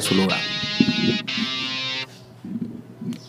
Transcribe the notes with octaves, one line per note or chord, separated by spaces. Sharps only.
D#3
G#3
C3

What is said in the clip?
su lugar.